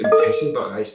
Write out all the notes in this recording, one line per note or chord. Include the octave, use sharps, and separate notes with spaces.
D#5
A4
A#4